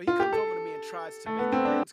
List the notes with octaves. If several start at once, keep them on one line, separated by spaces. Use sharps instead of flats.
F4
G4
A4
A3
B3
C4
D4